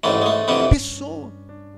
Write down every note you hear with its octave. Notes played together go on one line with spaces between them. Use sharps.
A1 G#2 E3 A3
G#3
A3
F2 C3 E3 B3